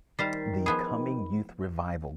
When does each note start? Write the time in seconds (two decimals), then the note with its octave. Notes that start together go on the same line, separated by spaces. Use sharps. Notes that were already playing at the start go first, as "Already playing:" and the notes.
0.19 D#3 G3 C5 F5 A6 B6 C7
0.66 F3 B3 G#4 B5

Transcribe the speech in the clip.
the coming youth revival.